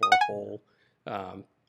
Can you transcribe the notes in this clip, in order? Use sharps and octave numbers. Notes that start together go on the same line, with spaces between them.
D#6
F#5
G#5